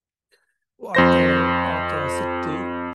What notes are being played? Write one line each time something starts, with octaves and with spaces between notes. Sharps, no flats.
F2 C5 A#6